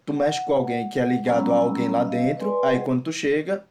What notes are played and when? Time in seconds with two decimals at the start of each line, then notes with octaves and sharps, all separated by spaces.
0.16 F#5
0.61 F#5
1.26 F#3 G3 B3 C#4 A#5 E6
2.05 D#5 F5
2.37 B4 D5 G#5 C6
2.71 G#4 C5 D#5 F#5 G5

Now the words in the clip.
Tu mexe com alguém que é ligado a alguém lá dentro, aí quando tu chega,